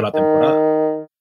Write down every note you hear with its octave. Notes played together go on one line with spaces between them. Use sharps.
D#3